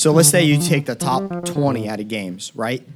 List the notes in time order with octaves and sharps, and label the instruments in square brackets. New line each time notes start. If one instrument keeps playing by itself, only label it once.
[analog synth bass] F3
D3
D3
D3
F3
D3
F3
F3
G3
F3
F3
D3
A2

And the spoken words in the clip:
so let's say you take the top 20 out of games, right?